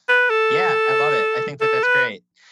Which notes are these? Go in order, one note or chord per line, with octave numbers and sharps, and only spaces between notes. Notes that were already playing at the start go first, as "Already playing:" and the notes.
B4
A4
A4
B4